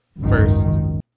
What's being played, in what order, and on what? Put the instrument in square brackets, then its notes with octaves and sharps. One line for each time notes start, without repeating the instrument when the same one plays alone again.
[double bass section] G#1 C#2 F#2 D#3